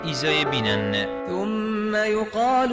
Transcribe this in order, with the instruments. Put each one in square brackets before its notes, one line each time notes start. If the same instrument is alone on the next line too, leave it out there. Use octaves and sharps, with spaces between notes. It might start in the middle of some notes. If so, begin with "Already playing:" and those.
Already playing: [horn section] C#3 F#3 A3 D4
[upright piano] G4
A4
[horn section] E3 A3 C#4 [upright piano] B4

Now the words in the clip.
ایزای بینن. ثم يقال